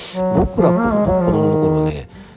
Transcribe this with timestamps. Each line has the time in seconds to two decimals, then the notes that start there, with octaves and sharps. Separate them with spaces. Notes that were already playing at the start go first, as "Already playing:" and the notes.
0.13 F#3
0.53 F3
0.78 A#3
0.93 G#3
1.06 F#3
1.20 F3
1.34 D#3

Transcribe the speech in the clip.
僕ら子僕子供の頃ね